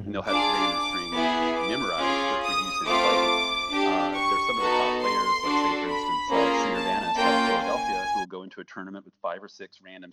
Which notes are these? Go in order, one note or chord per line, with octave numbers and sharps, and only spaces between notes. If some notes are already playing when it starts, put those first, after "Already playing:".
D4 F4 G#4 D6
B3 E4 G#4
D6
C#4 F4 G#4
D#6
A3 C4 F4 D6
D4 G4
C#6
B3 D#4 F#4 A4
C6
D4 F#4 A4
B5
A#3 C#4 F4 G#4 A#5
A5
A#3 C#4 F4 G5
G#5